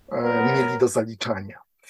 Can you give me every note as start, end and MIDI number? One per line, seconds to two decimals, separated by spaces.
0.23 0.74 54
0.23 0.74 59
0.23 0.78 70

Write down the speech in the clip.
mieli do zaliczenia.